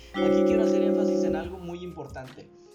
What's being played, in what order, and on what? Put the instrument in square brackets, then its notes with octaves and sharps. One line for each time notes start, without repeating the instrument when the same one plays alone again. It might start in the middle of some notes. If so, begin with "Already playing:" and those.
[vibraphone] G3 D4 E4 F#4 C5 C#5